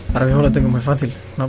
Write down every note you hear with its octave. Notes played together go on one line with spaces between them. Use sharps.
B3
A3
A3
A3
A3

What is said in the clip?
Ahora mismo lo tengo muy fácil, ¿no?